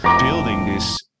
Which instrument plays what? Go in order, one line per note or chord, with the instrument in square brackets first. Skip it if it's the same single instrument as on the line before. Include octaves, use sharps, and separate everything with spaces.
[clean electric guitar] F2 A2 [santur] A#5 D6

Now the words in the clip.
building this